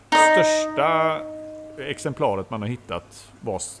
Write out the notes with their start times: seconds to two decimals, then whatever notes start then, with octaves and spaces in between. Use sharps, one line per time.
0.12 D#4 D#5